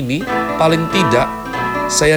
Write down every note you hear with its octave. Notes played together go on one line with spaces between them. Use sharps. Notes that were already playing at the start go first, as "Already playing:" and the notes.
C4
A2 E3 A3 B3
D4
A3
A2 E3 A3
C4
B2 F#3 A3 B3
D4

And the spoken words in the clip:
ini, paling tidak saya